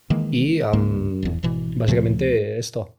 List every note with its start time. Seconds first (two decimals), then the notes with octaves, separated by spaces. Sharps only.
0.10 D#3 E3 G#3 A#3
0.73 C#2 G#2 A#3
1.23 E1 E2
1.43 G#1 B2 E3
1.88 D2 C3 F3 A3